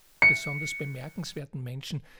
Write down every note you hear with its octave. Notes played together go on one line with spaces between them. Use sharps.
C#7